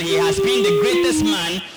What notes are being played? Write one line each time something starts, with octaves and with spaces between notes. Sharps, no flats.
G4
G4
G#4
F4
D#4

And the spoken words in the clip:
He has been the greatest man